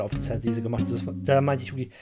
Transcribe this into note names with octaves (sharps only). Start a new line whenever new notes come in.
G1 C#3
A#3
G2 F#3 C4 C#4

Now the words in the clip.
aufgezeigt habe, die sie gemacht hat, da meinte ich,